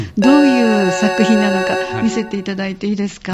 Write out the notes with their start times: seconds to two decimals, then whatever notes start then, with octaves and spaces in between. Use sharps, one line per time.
0.22 F#4 C#5 A5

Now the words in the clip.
どういう作品なのか見せていただいていいですか？